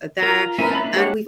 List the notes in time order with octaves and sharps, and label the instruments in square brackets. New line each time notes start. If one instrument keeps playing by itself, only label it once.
[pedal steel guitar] F4 A#5 [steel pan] A#4
[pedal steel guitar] A#3 C#4 E5 [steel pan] E4 A#4 B4
[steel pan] A#3 E5 A5 [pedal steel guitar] C#4 B4 B5
[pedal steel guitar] G#3 D4
[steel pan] G4 C#5 F#5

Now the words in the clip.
are there. And we've